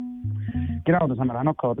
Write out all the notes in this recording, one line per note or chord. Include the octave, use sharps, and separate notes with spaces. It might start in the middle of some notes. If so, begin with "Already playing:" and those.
Already playing: B3
G#2
A#3
F2 D3 B3
A#3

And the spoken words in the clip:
Genau, das haben wir auch noch gehabt.